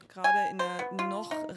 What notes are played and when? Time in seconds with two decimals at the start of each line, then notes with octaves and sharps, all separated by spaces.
0.24 G#5
0.59 C5
0.79 B3
0.99 F4
1.31 D#4